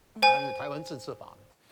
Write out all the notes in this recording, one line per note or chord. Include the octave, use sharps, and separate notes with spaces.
C5 G#5